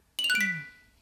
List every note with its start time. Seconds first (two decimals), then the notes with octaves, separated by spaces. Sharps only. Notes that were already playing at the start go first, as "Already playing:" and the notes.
0.19 F#7
0.24 F7
0.30 F#6
0.35 D7
0.41 B6